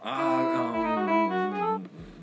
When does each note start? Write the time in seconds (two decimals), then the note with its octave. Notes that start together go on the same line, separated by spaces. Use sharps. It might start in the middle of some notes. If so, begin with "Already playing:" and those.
0.17 E4
0.73 E4
0.84 D#4
0.96 F#4
1.07 E4
1.30 F#4
1.52 G#4
1.61 A4